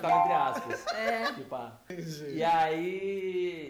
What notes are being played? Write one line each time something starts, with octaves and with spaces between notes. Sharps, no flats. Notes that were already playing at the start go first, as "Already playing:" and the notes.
F5 G5 A5 C6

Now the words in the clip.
tava entre aspas. É. Tipo, ah. E aí.